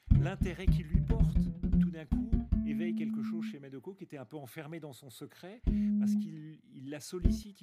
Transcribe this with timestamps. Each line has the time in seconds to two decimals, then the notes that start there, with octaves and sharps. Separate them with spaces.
0.11 C3
0.15 C#3
0.41 D3
0.67 D#3
0.94 D3
1.10 D3
1.20 D#3
1.35 F3
1.46 E3
1.63 F#3
1.72 F3
2.12 B3
2.33 A#3
2.52 A3
5.67 G#3
7.25 A3